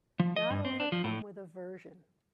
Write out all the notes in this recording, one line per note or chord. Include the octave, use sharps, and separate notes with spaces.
F3
D#5
G2
C4
D4
F3
A2